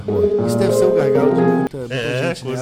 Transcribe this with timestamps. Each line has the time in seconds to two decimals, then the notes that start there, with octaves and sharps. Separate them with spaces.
0.08 G#3
0.23 G#3
0.39 A#2
0.54 G#3
0.69 G#3 C5
0.85 G#3
0.99 G#3
1.15 C3 A#4
1.30 F3
1.38 G#4
1.45 C3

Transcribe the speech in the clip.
boa. Isso deve ser o gargalo de muita, muita É, gente, né?